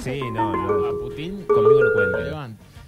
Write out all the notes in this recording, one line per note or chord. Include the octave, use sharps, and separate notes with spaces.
F#4
E4
F#4
G#4
G#4
A4
B4
B4
C#5